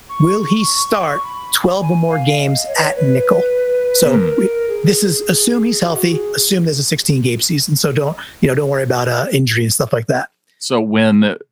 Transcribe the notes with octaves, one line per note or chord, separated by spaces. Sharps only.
C#6
B5
G#5
F5
D#5
C#5
B4
C#5
B4
A#4
G#4
F#4
G#4